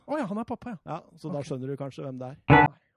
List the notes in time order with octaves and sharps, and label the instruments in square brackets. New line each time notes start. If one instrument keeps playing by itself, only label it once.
[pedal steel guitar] D3 D#3 B4 [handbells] F#5 G#5 A5